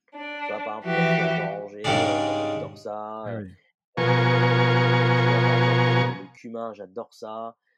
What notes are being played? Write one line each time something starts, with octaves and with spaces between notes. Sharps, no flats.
D4
E3 F3 F#4 G4 E5
G#2 C#3 G3 G#3 D4
B2 F3 A#4 G#5 C#6